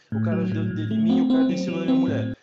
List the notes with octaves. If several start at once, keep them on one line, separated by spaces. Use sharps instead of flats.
A2
F#3
A2
A2
A3
C4
C4
F#3
F#3
C4
A2